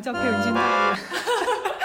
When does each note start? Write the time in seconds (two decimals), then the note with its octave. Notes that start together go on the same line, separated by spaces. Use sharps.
0.14 G2 F4 F6
0.55 F#4 B4 C5 D5 F5 G#5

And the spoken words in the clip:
叫裴勇俊大人，